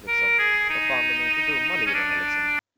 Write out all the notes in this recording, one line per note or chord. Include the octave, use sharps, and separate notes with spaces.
A#4
G#4
D#4
C#4
D4